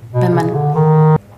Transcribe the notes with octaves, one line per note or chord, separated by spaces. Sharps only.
B2
C#3
D3
D#3